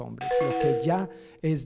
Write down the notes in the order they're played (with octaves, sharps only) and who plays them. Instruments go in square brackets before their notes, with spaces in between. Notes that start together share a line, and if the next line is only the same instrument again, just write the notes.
[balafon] F#5
B4
E4
F#5
A#4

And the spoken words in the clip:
hombres, lo que ya es